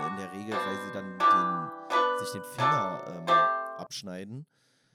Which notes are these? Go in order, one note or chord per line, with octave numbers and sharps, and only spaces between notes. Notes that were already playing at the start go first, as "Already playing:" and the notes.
Already playing: G3 D4 F#4
B2 G3 C4
E3 G3 D4 G4
B3 D4 G4 B4
F#3 A3 D4 A4
A3 C4 G4 C5